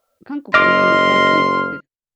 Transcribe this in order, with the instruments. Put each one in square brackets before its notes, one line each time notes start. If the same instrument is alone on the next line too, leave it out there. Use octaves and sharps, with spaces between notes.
[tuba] F#1 [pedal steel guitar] D#5 D6 [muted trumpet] C6 [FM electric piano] F6